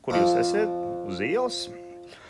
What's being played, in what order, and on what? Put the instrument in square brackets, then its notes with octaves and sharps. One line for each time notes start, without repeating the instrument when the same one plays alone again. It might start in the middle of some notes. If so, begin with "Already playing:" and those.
[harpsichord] F2 F3